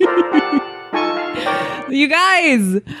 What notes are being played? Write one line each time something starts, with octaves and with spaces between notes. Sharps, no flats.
F4 A4 A#4 C5 D5
G4 F#5 A5
D#4 F4 A4 G#5 A5 C#6
F5
A#4 C#5 D5 G5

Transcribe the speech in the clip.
you guys,